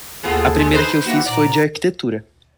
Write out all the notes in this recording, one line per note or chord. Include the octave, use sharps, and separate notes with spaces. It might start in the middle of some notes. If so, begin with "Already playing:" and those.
D#2 A2 B3 F4 G#4 A4
G#3
D#4 B4 C5
A#3 E4 F#4 G4
A#2 D5 A#5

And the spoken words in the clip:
A primeira que eu fiz foi de arquitetura.